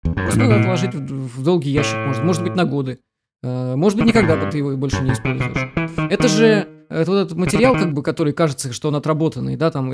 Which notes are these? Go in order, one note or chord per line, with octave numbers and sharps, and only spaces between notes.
E2
F#2
G2
A2
B2
A2
D#3
C3
B2
A2
G2
F#2
A2
C3
B2
C3
E3
D#3
D#3
C3
D#3
C3
D#3